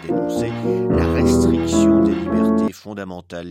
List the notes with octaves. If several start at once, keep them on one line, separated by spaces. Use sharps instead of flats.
F3 A#3 D4
A#2
F#3 A#3
E2
B2 G3
E3
G#3 C#4 E4
F3
A3 C#4